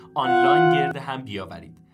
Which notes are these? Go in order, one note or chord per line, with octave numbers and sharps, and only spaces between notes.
F4 F#5